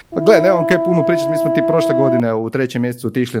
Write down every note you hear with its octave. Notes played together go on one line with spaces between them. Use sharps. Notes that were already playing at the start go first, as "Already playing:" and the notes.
E4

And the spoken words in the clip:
Pa gle, nemam kaj puno pričati, mi smo ti prošle godine u trećem mjesecu otišli